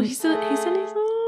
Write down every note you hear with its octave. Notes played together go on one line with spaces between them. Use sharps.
A3 G#4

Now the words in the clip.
n- Hieß, hieß der nicht so?